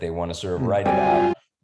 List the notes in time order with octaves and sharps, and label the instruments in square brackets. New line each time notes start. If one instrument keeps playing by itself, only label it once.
[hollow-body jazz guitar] F#2 G3 [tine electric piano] C4 D5 G5 [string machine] F4 [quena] G#5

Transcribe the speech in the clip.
they want to sort of mm. write about,